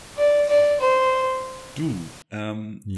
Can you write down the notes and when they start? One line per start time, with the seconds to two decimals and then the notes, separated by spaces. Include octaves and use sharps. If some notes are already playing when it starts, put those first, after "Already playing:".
0.18 D5
0.49 D5
0.81 C5